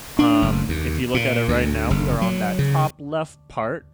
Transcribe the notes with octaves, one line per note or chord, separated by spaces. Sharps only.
D4
F#1
D#2
A#2
D2
F#1
F#3
C#3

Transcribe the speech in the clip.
Um, if you look at it right now, we are on that top left part